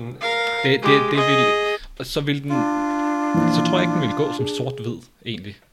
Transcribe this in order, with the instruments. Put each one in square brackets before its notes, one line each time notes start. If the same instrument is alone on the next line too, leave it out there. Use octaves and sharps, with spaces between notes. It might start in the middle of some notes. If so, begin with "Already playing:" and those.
[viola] A#4 F5
G#3 G4
G#4 D#5
[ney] D4 [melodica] F4
[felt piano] A#1 E3
G#4